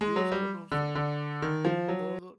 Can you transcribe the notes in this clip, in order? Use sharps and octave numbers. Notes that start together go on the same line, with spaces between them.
G#3
F#3
G3
D3
D3
D#3
F3
F#3